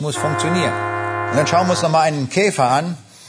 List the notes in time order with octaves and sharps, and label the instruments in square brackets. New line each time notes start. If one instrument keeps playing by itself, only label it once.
[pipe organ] G#2 [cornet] F4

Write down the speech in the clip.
muss funktionieren. Und dann schauen wir uns nochmal einen Käfer an,